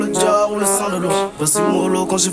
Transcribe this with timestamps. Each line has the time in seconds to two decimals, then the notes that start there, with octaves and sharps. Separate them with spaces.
0.15 F#3
0.61 G3
1.09 G3
1.55 G#3